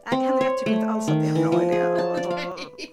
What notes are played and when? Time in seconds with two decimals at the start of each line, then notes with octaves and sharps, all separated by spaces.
0.12 C4
0.41 C#5
0.66 A3
1.08 D#3
1.35 E3
1.52 F3
1.72 G#4
1.98 A5
2.17 D5
2.30 F5